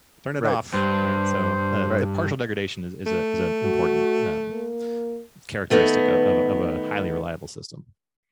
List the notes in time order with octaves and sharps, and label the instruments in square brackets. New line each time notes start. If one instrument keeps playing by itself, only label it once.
[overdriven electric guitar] G2 [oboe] C5
[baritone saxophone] A3
[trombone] F#4
A#3
[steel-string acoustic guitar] D#3 A3 B3 D#4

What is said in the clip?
turn it right. off. Right. So uh, right. the partial degradation is, is a is an important um, characteristic of, of a highly reliable system.